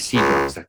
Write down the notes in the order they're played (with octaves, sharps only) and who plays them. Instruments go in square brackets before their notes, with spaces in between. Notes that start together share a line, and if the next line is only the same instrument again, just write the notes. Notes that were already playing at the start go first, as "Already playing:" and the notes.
[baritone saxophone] C#2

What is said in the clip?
C drugs that